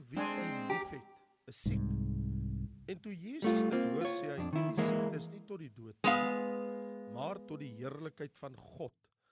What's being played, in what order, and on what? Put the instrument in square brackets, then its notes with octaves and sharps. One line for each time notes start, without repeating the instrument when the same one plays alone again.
[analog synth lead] G#3 [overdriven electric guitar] C4 [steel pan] D4 G#5 C6
[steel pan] C5
[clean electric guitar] G4 [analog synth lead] A#5
[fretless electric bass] C2 G#2
[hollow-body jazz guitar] G3 A3 F4
A#3 C4 F4
F4 C#5
F2 D4
D#3 E4
E3 G#3 A#3 E4
[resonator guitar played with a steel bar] G#3 B3 F5